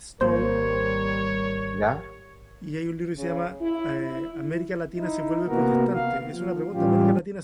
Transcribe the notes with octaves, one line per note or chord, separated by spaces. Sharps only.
G#1 G3 A#3 A#4 C5 C#5
C#3
E4
E4
D#4 E4
C3 A#3 B3 F#4 A#4
F5
F3
A2 E3 G3 C#4 F4 G4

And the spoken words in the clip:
Stoll. ¿Ya? Y hay un libro que se llama eh, América Latina se vuelve protestante. Es una pregunta, ¿América Latina